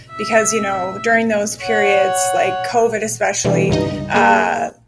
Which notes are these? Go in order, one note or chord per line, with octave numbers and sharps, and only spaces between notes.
E5
C#5 F#5
B2 D3 E3 G3
C#2 G2 D#4 D#5
A#3 G#4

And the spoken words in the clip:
because you know during those periods like COVID especially, uh,